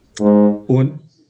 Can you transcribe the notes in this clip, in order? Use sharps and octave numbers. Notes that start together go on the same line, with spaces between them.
G#2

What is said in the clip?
un,